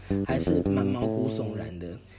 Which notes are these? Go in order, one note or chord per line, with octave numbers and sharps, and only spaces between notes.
G2
E2
F2
G2
A2